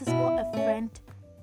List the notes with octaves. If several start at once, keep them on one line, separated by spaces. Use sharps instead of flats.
B2 E4
A3 C#4